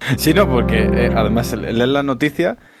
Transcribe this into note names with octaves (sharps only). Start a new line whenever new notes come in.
C2 C3 F3 G3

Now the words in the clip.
Sí, no, porque además le- lees la noticia